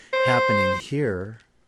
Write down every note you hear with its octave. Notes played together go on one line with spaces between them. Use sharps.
C5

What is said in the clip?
happening here.